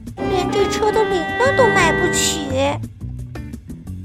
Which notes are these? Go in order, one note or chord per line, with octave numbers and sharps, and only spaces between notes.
F2 C3 G3 D4 G4
G#4
G4
G2 D#3 G#3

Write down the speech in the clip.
连这车的铃铛都买不起，